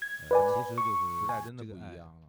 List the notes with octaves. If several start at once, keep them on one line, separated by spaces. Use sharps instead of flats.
G#6
B4 D5 G#5
C#6
G#5